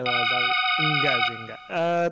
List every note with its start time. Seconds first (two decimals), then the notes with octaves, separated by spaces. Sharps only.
0.06 F#5 D#6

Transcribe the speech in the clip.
lah, tapi enggak sih, enggak. Eh,